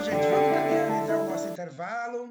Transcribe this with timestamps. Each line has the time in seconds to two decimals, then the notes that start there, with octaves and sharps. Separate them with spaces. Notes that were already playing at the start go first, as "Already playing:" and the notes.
Already playing: D4
0.11 D3 G4
0.31 G4
0.51 E4
0.71 E4
0.89 A4
1.09 E4
1.30 D4